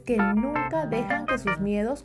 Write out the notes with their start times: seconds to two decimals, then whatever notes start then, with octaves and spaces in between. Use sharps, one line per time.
0.19 G3 F4 A4
0.37 A#3
0.55 C3 A4 C5
0.74 D#3
0.93 G3
1.10 A#3 D5 F5
1.28 C3 C5 D#5
1.47 D#3 A#4 D5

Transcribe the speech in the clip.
que nunca dejan que sus miedos